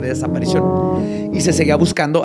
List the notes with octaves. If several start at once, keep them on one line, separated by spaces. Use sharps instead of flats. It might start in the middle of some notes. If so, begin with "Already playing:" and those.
Already playing: F#1
D#3
F2
F#1 F#3
F#1
D#3
G#3
D#3
F2
F1
G#3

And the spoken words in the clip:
de desaparición. Y se seguía buscando